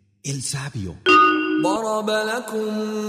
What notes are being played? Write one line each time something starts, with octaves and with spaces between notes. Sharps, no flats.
D#4 F#4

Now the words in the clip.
el sabio. ضرب لكم